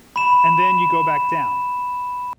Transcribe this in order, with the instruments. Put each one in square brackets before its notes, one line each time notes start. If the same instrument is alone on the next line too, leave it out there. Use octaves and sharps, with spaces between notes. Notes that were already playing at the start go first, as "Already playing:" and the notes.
[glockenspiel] B5 E7